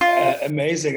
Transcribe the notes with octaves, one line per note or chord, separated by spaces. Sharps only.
F4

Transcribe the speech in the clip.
uh, amazing.